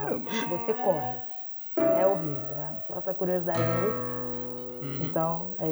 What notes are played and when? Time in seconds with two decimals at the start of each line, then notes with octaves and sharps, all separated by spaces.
0.24 A#3
0.68 B3 F#5
1.77 D4 E4
3.55 B2 E4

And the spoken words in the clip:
caramba. Você corre. É horrível, né? Só essa curiosidade inútil. Uhum. Então, é